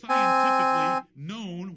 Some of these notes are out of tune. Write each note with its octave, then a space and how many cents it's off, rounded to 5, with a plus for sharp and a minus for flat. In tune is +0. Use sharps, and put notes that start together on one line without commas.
C4 +0 G#5 +0